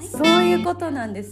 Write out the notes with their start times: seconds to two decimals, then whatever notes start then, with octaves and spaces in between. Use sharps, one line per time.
0.14 B3
0.23 F3 A3 A4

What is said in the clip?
すよそういうことなんです。